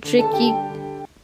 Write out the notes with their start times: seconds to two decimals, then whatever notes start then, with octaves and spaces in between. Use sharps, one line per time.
0.04 D3
0.19 A4 A5
0.25 D3
0.33 G4 G5
0.48 G3
0.70 D3